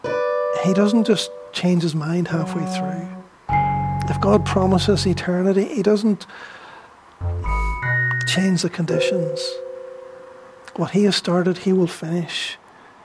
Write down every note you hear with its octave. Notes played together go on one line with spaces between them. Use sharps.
B4 D5
F#3
F#1 D#2 G#2 G#5 C7
F2
G#1 B5 D#6 C#7
B2 F#6 A#6 C7
F#4 B4 C5